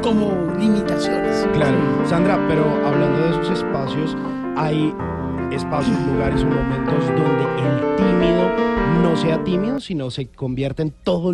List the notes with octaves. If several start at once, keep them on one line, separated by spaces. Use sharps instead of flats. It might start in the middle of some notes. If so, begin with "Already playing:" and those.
Already playing: F2 A3
D3
D4
F3
A3
D4
G4
A3
G3
C4
D3
A#3
D4
G3
A3
D4
F3
D4
A4
A#3
G3
C4
D3
C4
F4
A3
G3
E2
C3
F4
F3
C4
F3
A3
C3
A#3
C3
E3
G4
A#4
C4
D4
A4
A#3
E4
A#4
A#3
G3
A#3
D3
A3
D4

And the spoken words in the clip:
como limitaciones. Claro. Sí. Sandra, pero hablando de esos espacios, hay espacios, lugares o momentos donde el tímido no sea tímido, sino se convierte en todo